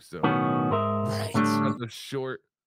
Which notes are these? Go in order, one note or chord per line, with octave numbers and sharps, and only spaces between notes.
B1 A2 D#3 B3 C#4 F#4
G#2 G#3 A#4 E5
A2 D3 G3 A3 D4